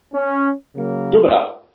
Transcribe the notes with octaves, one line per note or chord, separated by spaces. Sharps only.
C#4
C#3 F#3 A#3